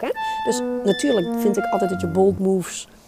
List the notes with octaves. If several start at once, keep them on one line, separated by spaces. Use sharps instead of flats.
A5
B3
A6
A#3
F5
F#2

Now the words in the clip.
Hè. Dus natuurlijk vind ik altijd dat je bold moves